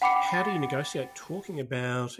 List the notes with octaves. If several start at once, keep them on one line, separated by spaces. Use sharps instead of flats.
F#5 G5 B5 D6 C7 C#7
F#5 A6 A#6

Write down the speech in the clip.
how do you negotiate talking about